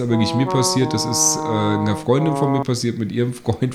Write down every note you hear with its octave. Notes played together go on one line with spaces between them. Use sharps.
E3
F#3
D#3
C#3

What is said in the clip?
aber nicht mir passiert, das ist äh, einer Freundin von mir passiert, mit ihrem Freund